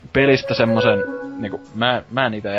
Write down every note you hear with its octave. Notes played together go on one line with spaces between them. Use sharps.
C#5
C#5
C#5
C#5
B4
C#4